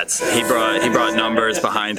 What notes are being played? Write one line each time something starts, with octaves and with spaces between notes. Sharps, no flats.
D2 E3 E4 B4 C5 D5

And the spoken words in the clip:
Stats. He brought he brought numbers behind